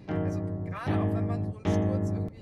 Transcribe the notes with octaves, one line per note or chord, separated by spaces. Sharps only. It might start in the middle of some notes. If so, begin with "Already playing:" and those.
G#1 F#2 D#3 G#3 F5 G5
G#1 F#2 D#3 G#3
G#1 F#2 D#3 G#3